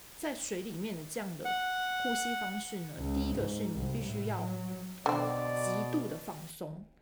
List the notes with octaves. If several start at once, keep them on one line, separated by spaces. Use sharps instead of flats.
F#5
C#2
G#2
C2
A2
F#3
B2 D3 C4 D5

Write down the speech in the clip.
在水里面的这样的呼吸方式呢，第一个是你必须要呃极度的放松。